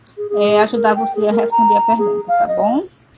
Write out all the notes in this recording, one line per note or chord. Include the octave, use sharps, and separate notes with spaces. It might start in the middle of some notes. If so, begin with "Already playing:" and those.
G#4
G#4
A#4
G5
G#4
A#4
A#5
G#4
F5
D#5